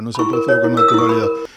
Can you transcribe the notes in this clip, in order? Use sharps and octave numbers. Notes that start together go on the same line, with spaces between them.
B5
E4 C#6
A#4
C#5
E4
A#4 E6
D#6
E4 C#6
A#4 B5
A#4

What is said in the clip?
no se ha producido con naturalidad.